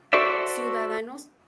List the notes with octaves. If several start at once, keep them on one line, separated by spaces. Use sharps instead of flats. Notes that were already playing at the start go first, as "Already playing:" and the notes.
F#4 A4 C5 D5 E5